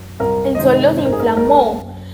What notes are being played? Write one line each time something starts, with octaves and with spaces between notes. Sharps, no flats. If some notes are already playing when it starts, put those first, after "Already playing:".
C2 A#4
D#5
C3 D#3 G#3 C5
G#2 C5
A#4
G#4
A#4
G#3 A#4